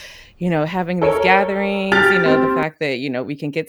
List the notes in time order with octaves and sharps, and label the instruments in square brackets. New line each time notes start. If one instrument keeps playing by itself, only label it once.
[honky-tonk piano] A4 A#4 C#5
[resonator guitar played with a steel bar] G4 [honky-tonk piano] F6 A6 F7
[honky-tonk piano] C4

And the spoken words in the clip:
you know, having these gatherings, you know, the fact that, you know, we can get